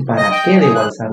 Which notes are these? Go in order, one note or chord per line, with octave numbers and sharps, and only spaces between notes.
D#5
G5
F3
G#4
F#6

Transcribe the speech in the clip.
para qué debo alzar